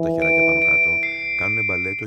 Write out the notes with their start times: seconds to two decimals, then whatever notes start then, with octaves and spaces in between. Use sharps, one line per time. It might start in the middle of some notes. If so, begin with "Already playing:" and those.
Already playing: E3
0.22 D7
0.62 D7
1.03 C7